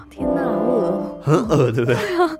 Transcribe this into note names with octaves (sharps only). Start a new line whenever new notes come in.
E3 F3 G3 D4